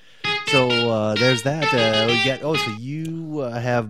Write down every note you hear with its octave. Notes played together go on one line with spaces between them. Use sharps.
G#4
A4
A#4
A#4
A4
G#4
G#4
G4
G#4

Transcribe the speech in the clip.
So uh, there's that. Uh, you got oh, so you uh, have.